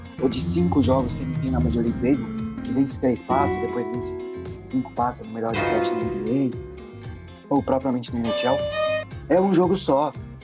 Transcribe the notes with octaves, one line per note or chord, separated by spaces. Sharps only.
E3
F2
F#2
F#2
D#3
E1
D#3
D#2
A1
C4
A3
C4
E4 F#4
D#4 F4 F#4 B4 C5
D5
D#5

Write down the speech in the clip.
ou de cinco jogos que a gente tem na Major League Baseball, que vence três passes, depois vence cinco passes no melhor de sete na NBA ou propriamente na NHL, é um jogo só.